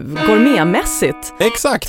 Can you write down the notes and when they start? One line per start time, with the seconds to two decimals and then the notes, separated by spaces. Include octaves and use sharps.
0.16 B3 D#4
1.42 A#3